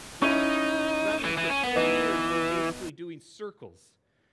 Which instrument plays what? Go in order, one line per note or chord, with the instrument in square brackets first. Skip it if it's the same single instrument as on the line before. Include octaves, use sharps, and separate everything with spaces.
[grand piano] C#4 E4 [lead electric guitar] D#4
[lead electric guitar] E3
E3
C#4
B3
[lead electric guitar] E3 [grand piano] B3 D#4